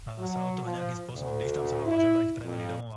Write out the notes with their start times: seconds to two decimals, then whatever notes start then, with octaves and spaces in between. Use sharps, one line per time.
0.18 F#3
0.63 F3
1.13 D2
1.86 E4
2.44 F2